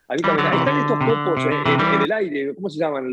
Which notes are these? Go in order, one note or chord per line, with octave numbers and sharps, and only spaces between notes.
E3 G3
D3 F#3
C3 E3
D3
C3
D3
C3
D3
C3 E3
E3 G3